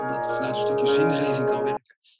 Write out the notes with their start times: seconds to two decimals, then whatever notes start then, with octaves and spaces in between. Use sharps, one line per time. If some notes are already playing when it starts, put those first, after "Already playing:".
Already playing: D#4 G#4 A#4 C#5
0.09 A#2
0.29 A#2
0.48 G#3
0.69 C#3
0.88 C#3
1.07 C#3
1.27 C#3
1.47 G#3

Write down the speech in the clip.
En dat vanuit een stukje zingeving kan werken.